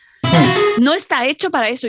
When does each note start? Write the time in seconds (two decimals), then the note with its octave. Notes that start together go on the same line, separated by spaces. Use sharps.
0.24 E4
0.33 F4
0.43 F#4
0.56 G#4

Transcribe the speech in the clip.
mm. no está hecho para eso.